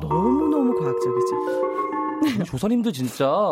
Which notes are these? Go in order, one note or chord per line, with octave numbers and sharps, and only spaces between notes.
F#4 A#5 D6
F#4
A#4
A#4
F#4
A#4
F#4
F#4
D#4
C5
G4
G4
D#4
D#4